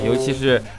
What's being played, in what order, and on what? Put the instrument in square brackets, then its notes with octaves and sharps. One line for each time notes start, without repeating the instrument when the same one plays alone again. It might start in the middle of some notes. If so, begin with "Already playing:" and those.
Already playing: [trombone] C3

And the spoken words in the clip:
尤其是